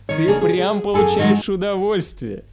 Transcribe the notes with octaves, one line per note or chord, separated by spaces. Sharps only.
D#3 C#5
C#3 A#3 D4 G#4
G#4
G#4
F#2 C#3 G#4 A4 G#5
D#3 F#3 G#3